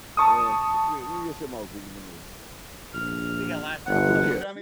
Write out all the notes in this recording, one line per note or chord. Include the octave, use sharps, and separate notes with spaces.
A5 C#6 D#6
A#1 F6
G1 F#5